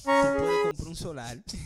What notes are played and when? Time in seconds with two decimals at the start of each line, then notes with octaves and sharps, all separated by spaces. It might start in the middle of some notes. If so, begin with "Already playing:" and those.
0.07 C#4 A#5 C#6
0.35 G#4
0.48 G#5 B5